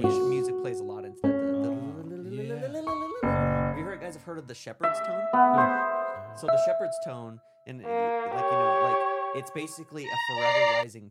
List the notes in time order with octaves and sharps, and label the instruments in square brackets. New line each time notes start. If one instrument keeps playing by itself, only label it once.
[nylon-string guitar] F#4
C#4
[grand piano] C#6
F#1
[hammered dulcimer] E5
B3
C5
[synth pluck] E5
[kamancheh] A#3
G4 C#5
[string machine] A#5
D5 A#5 C7